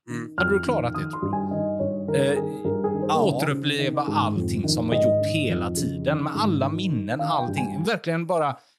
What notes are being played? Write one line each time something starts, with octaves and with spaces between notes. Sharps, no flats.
D#3
F2 F6
D#3
D#3 D#6
C6
G2
G#5
D#3 D#5
G2 C#5
D#3 A#4
D#3 G#4
G2 A#4
G#4
D#3
C5
C#3
C#3
D#3
G#2
F2
D#3
G#2 D#5
D#3
F2
C#3
D#3
G#2
D#3
D#3
D#3 F5
G5
G2
G#5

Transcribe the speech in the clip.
Mm. Hade du klarat det tror du? Eh, ja. Återuppleva allting som har gjort hela tiden med alla minnen, allting. Verkligen bara